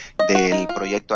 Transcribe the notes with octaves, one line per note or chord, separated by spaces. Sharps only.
D#5
F#4
D#4
F4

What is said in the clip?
del proyecto